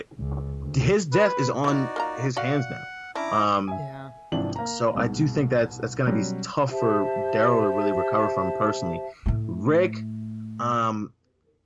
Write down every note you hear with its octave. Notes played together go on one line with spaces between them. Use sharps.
C#2
D2
B4
C4 D#4 E4 F#4 D5
A#3 F4 A#5
F#4 D5 F5 F#5
C#4 D4 E4 A#5 D6
E5 G#5
G#1 C3 E3 F3 D4 F#7
A#3 A#5
C2 G#2 B2
B2 F#3 G3 C#4
G4 C5 E5 A5
A2 A3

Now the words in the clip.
his death is on his hands now. Um, Yeah. so I do think that's that's going to be tough for Daryl to really recover from personally. Rick, um,